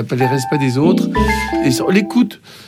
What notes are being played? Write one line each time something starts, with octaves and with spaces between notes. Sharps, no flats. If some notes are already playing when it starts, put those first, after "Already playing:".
G5 A5
F3 G#3 A#3 C4 D4
C2 G#3 A3 B5 A6
A5 G#6 C7
E4 G5